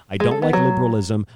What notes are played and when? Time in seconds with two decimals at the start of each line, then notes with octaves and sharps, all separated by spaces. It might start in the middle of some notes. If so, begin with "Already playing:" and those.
0.20 G#3
0.31 A4
0.42 B3
0.53 F#3